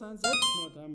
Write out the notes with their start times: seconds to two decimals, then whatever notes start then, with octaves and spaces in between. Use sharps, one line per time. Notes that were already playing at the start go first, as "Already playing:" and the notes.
0.24 F5
0.33 D#6
0.42 C6